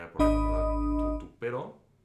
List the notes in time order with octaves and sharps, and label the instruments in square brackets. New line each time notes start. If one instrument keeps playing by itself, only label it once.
[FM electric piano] G#1 D4 D#5 B5 D#6